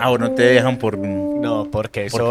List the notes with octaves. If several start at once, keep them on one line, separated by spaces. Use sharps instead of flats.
C4
D4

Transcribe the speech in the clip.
Ah, bueno, te dejan por, No, porque por eso...